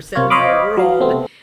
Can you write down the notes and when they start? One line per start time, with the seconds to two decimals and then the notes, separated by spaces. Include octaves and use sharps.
0.15 C3 A#3 F4 C#5
0.30 C5 C#5 D#5 F5 B5 D6
0.77 F#3 F5
1.00 C3 A3 B3 C4